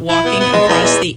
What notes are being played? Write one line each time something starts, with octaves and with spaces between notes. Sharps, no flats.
E4
B3
B3
G#3
E2
E3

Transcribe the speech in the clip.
walking across the